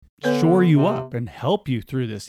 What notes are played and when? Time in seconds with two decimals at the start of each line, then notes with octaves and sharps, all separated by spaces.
0.24 D3 B3 B4 C#5
0.76 C3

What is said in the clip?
shore you up and help you through this.